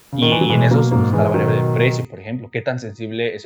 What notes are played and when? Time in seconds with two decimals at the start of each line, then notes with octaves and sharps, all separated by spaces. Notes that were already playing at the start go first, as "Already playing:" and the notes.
0.12 C#3
0.22 D#3
0.32 E3
0.41 F#3
0.50 B2 E3 G#3
0.71 F#3 A#3
0.91 G#2 F#3 A#3
1.13 E3 G#3
1.34 B2 D#3 F#3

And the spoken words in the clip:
Y, en esos pues está la variable de precio, por ejemplo, qué tan sensible es